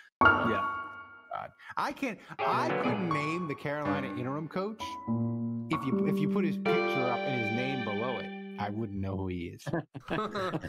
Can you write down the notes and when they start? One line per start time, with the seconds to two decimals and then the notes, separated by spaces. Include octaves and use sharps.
0.21 C#6 F6
2.39 G4 G#4 C#5 E5 G5
2.52 B2
2.69 D3 F#3 A#3 B3
2.84 B1 A2 G#4 D5
3.11 C#6
3.85 G2
4.80 B5
5.07 A#2
5.73 C#6
5.92 G3
6.66 G3 F4 A4 D5 F5 G5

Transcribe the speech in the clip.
Ugh, Yeah. God. I can't. I couldn't name the Carolina interim coach if you if you put his picture up and his name below it. I wouldn't know who he is.